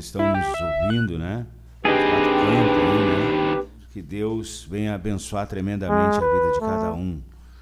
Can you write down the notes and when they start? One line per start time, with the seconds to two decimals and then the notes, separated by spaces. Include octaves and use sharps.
0.19 E4
0.34 G4
0.54 E5
0.90 F#6
1.85 D#2 C4 D4 G4 G#4 B4 D#5
5.89 G#3
6.21 B4
6.61 A3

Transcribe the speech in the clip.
estão nos ouvindo, né? Nos quatro cantos aí, né? Que Deus venha abençoar tremendamente a vida de cada um.